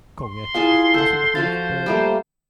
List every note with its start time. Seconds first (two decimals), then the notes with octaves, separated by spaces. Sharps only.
0.20 C6
0.55 E4 F4 G#4 F5 G#5 A5
0.94 A4 F#5 E6 G6
1.35 F3 F#4 C5 F5 A6
1.86 G3 A3 A#3